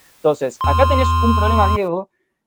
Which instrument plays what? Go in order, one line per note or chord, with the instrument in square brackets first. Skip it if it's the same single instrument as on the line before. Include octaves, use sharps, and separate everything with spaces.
[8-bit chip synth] E2 C6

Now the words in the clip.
Entonces, acá tenés un problema, Diego,